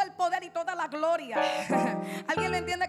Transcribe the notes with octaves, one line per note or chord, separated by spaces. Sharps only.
D#4 C#5 D5 F#5 G#5 A5
F3 G3 D#4 G4
E2 A4 F6 G6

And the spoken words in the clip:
el poder y toda la gloria. ¿Alguien lo entiende